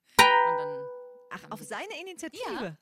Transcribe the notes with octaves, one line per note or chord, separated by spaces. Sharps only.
B4 G5 A#5